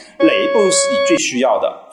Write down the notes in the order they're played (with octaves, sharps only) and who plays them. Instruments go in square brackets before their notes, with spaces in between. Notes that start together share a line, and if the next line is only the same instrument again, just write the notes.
[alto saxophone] C#5